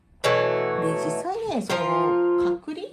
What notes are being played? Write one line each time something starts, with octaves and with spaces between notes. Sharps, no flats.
B2 E3 F#3 A3
F3 F4 A#4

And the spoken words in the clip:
で、実際ね、その、隔離？